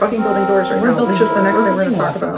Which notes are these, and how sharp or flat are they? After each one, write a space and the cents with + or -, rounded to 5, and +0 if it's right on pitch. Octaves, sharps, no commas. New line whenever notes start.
C4 +0 A#4 -5
E4 -5 A#4 +5